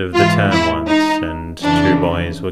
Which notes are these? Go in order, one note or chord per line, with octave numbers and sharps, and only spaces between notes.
G#2 E3 F4
E4
D#4
F2 C#3 E3 D4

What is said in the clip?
of the term once, and two boys were